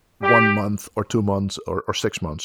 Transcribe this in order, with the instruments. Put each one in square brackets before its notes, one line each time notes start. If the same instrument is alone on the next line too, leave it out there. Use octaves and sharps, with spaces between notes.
[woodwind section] G4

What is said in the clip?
one month or two months or, or six months.